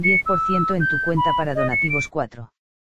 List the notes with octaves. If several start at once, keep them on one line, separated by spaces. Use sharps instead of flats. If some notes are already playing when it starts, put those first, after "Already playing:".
C#7
E6
G6
B5
D#5
C#7
D7